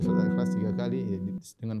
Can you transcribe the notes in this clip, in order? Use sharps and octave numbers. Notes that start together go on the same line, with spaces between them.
E3 F#3 B3 B4